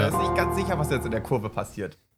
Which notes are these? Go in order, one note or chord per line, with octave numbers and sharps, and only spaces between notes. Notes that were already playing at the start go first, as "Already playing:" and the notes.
D#1 F3 G3 F#4 F5 C6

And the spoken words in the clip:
man ist nicht ganz sicher, was jetzt in der Kurve passiert.